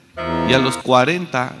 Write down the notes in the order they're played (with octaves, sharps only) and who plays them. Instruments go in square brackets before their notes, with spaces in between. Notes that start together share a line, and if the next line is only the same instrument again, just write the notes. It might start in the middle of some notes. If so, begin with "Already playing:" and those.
[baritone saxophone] E2 [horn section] D#3 F3 [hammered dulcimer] A#3 D#4 [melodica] E5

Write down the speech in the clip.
y a los 40